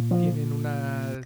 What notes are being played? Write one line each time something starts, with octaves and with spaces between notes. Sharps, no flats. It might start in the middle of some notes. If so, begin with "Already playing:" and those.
Already playing: A#2
F3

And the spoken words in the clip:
Tienen una.